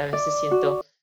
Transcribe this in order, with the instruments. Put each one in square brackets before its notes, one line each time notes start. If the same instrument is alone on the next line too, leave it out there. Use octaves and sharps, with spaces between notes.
[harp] D5
F#4